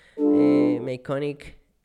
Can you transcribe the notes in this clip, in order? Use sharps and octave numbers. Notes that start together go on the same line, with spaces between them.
G3 D4 F4 A4